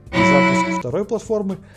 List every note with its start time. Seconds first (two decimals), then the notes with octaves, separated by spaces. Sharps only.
0.12 F#3 E4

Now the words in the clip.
И запуск второй платформы